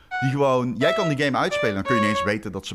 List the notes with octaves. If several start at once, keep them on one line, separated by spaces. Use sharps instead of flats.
F#5
E5
D5
C#5